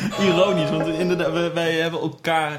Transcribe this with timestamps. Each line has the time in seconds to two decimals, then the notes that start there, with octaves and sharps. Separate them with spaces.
0.11 G#3 B4 C#5 D5 E5 D6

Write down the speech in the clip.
ironisch. Want inderdaad, wij, wij hebben elkaar...